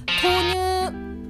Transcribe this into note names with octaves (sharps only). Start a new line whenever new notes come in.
F3
D#3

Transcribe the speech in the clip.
豆乳